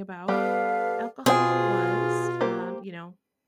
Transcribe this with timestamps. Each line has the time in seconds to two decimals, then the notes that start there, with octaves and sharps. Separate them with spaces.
0.28 G3 B3 G4 A4 B4 F5
1.26 B2 C4 F4 G#4 C5 G5
2.41 A#3 G4 C5